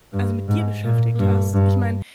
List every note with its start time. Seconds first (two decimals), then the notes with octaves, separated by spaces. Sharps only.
0.13 G2
0.48 G#2
0.84 A#2
1.18 G2
1.53 G2